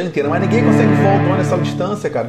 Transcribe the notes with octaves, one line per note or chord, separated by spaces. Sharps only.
A2 D3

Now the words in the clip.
eu entendo. Mas ninguém consegue voar o drone essa distância, cara.